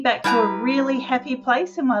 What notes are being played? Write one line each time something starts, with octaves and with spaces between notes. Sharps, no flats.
G3 E4 B4 G5 A#5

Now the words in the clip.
back to a really happy place in my